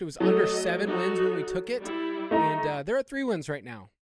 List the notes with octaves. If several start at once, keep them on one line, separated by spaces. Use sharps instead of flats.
F#3 A3 A4 D#5
D#4 F#4 A4
G3 E4
A3 D#4 A#5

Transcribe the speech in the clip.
It was under seven wins when we took it, and uh, they're at three wins right now.